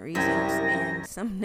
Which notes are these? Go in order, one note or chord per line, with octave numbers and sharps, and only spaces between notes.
C2 F#2 D#5 G5 G#5 A#6